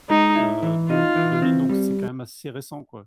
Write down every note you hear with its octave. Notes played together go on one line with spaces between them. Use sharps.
G#3 D#4
E4
E3
D#4 F4
E3
C4
G3